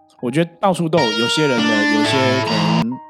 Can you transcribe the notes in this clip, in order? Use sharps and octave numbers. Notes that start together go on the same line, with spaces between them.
A#4
D4
E4 A4
E2 A#5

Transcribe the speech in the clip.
我觉得到处都有，有些人呢，有些可能